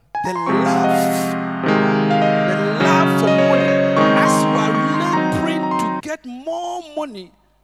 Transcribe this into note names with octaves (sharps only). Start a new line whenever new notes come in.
G#5
A#5
C6
C3 F3 G#3 C4 C#6
F5
F#5
D#5
F5
C3 D#3 G#3
F5
D#5
C#3 F#3 C#4
D#5
C#5
C5
D#5
C#5
D#3 G#3 C4 D#4 C#6
C#6
C6
C#6
C#6
C6
C6
F#3 C4 D#4 A#5
A#5
C6